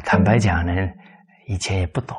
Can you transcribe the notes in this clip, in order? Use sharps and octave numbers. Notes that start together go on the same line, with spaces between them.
F3 G3 G#3 A4 D5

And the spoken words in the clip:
坦白讲呢，以前也不懂。